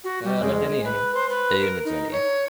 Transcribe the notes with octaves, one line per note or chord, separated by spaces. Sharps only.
F#4
G3
G#3
B4
C5
B4
A#4
D#4
C#5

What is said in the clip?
مجانية هي. إي مجانية.